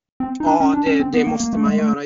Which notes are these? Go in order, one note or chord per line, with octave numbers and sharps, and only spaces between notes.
C4
D#4
D4
C#4
D4
C#4
C4
B3
A#3
A#3
A3
G#3
A3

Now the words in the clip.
Ja, det, det, måste man göra.